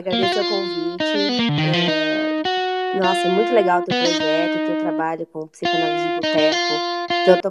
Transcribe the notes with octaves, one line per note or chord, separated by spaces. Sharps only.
A#3
F4
F#4
F4
D#4
D4
B3
A#3
D3
D#3
F3
D#4
F#4
F4
B3
D#4
D#4
F4
D#4
D#4
F4
F4